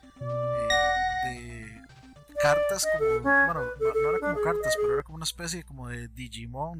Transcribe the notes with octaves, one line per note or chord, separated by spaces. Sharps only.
B2 D5
E1 F#5 A#6
D5
D#5
A4
C#4
B4
A4
A4
D4
G#4
D#5
G#4